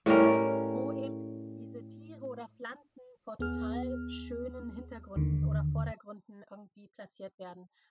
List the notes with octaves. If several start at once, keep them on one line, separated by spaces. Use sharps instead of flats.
A2 G3 C#4 A#4
D#2 B3 G#4 F6
D#2 D3 D#3